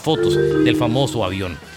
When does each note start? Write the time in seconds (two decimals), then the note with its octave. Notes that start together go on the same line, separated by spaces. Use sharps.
0.15 D2 D3 G3 F4 A4
0.33 G4 A#4
0.51 D#4 G4